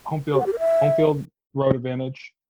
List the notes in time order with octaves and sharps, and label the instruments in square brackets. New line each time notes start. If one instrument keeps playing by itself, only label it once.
[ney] G4
F#5
G4
A#4
E5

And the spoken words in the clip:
home field home field road advantage,